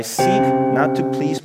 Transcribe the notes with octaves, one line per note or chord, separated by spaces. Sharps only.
C3 G4 C5 G5
C#3